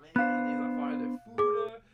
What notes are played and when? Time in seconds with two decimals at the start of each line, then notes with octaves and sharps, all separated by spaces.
0.16 B3 D4 C5 F5 F#6
1.38 G#4 D6